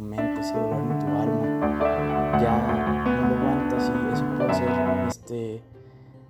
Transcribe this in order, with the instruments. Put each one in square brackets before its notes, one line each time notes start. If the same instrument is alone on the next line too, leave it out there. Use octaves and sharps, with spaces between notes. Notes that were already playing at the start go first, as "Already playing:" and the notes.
[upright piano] D4 E5
D4
A3
D3
D3
D4
A3
D4
D2 D5
A3 D5
E5
D3
F#5
D2
D2 F#5
D2
D2
D2
B3
D2
D4
D4
B3
B3
D3
B3
D5
F#2 E5
B3
F#2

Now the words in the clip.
mente, ese dolor en tu alma, ya no lo aguantas y eso puede ser este